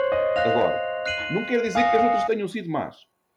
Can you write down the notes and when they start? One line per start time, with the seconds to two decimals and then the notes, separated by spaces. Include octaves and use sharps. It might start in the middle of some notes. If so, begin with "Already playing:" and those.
Already playing: C5 C#5 C6 F#6 C7 F#7
0.12 D#5
0.36 F5 F#6 A#6 F7
1.06 F#6 C7 D#7 F#7
1.75 F5 G#5 D#6 A#6 C#7
1.98 F5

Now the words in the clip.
Agora, não quer dizer que as outras tenham sido más,